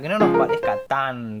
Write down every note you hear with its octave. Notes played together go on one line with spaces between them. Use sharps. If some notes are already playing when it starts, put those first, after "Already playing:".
C#3 F3 G#3 G#4
A#4
A#4
C5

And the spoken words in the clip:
que no nos parezca tan